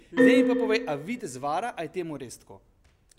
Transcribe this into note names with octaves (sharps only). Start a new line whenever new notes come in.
C4 A#4 B4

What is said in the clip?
Zdaj mi pa povej, a vidiš zvara, a je temu res tako?